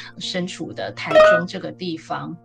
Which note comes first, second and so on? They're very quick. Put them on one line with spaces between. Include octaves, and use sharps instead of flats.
E5 D#5 D#6 F#6